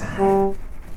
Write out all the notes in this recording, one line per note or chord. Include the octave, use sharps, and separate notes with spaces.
G3